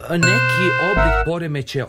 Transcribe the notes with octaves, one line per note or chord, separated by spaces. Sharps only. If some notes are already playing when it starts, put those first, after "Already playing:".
B2 C5 F#6 E7
G#1 A#4 E5 F#5